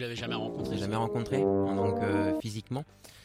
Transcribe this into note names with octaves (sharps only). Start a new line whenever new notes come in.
A#1
C2
G#3
G2
A#3
D#4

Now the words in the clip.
l'avais jamais rencontré, jamais rencontré, hein, donc physiquement.